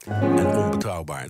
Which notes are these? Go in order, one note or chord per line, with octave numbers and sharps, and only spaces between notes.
G#2 F#5
D#3 F3 G#3 B3 C#4
G#3 D#5